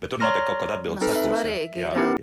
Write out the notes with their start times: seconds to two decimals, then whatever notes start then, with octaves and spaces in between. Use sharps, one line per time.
0.20 C#5 D5 A#5 C6 F6 A#6
1.01 C4 D#4 A4 B4
1.16 E5
1.96 B3 C#4 D#4 E4 G4 A#4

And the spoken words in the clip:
Bet tur noteikti kaut kāda atbilde sekos. Svarīgi jā, ir jā.